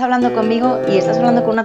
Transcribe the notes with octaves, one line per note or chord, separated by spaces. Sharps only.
B2 B4
A3 D#4
C3
E3 G3
E3 C5
A3 E4